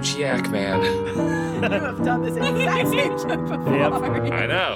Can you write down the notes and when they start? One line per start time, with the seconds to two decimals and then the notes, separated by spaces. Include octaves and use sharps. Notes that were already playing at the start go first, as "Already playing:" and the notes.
Already playing: C#3 F#3 C#4
0.31 F#3 C#4
0.73 G2 A#4
1.15 E3 B3 D4
1.56 G2
1.99 E3 B3 D4
2.40 E2 B4
2.82 D3 G3 B3 D4
3.24 E2
3.66 D3 G3 B3 D4
4.08 A#2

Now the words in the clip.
Jackman. You have done this exact same joke before. Yep. I know.